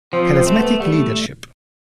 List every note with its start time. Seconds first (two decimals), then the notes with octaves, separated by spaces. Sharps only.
0.13 F3 C4
0.35 C4
0.47 A3
0.58 B3
0.81 G3 A3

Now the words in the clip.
charismatic leadership